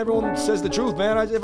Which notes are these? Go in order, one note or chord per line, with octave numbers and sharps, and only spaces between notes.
B3
C#4
D4 G#4 C#5 F#5 A5
D4 G#4 C#5 G#5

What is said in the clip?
everyone says the truth, man. I, if